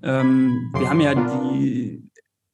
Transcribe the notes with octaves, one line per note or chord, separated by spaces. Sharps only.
B5 G#6
F#2 C#3 C6 D6 C7
B3 D4 F4 A#4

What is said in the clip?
Ähm, wir haben ja die,